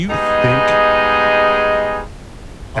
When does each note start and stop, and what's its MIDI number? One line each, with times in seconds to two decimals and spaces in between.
0.10 2.02 55
0.10 2.02 56
0.10 2.02 59
0.10 2.02 63
0.10 2.02 68
0.10 2.02 75